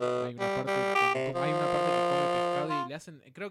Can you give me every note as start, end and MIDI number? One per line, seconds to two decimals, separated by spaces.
0.01 0.25 47
0.40 0.60 55
0.67 0.91 55
0.95 1.10 67
1.14 1.29 48
1.35 2.64 53
2.70 2.83 65